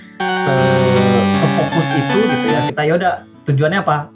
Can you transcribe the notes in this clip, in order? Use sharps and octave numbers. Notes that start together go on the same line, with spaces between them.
F#3 G5
F#5
G5
G2
G3
C#3
C#3 A5
G5
B3 A5
G5
D3 A5